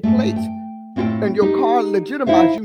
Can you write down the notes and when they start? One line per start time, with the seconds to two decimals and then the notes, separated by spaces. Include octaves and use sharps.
0.03 G#2 A3
0.36 G5
0.96 A2 C4 E4 F4 A4 G5
1.42 D#4 G4
2.26 D#4 E4 C5 E5 F5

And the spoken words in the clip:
plates and your car legitimized, you